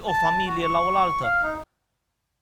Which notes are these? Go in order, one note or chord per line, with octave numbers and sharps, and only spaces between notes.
A5
F#4
C#6
F5
D#4